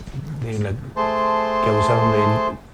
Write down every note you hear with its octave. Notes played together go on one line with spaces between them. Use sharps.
A3 G#4 C5 A5 C6